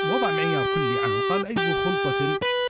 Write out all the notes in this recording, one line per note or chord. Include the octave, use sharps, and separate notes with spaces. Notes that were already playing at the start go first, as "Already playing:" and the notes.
Already playing: G4
G4
B4